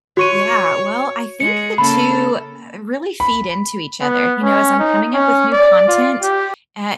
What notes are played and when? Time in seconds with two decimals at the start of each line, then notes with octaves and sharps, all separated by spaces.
0.17 F#4 C#5 C#6 D#7
1.40 G#3 G#4 C#7
1.78 C#3 A#3 A4 B5
3.20 B5
4.01 B3
4.43 C#4
4.79 D#4
5.13 C#4
5.52 D5
5.88 F4
6.22 G4